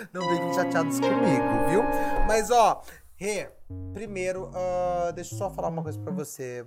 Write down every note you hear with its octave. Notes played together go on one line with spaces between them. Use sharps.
B2 F3 C#4 B5
D4 A#4 C5 G#5
F#2
F1
F#1
F1
G#1
D#1
A2
G#1
E3
G#2
F#3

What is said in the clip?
Não fiquem chateados comigo, viu? Mas, ó, Rê, primeiro, ah, deixa eu só falar uma coisa pra você.